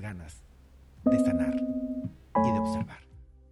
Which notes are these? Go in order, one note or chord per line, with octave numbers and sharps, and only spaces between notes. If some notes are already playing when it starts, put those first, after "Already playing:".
B3 C4 D#5
F#2 A3 C#5 G#5 B5